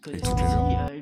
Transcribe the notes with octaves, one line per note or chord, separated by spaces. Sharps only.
E1 A1 B3